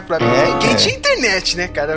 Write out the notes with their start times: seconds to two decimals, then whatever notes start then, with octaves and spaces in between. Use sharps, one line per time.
0.21 C#3 B3 F4 A4 C#5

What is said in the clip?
Pra... É, Ninguém é. tinha internet, né, cara?